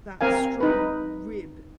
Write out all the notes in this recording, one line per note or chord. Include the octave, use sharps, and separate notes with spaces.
C4 A#4 F5 G#5
D#4 B4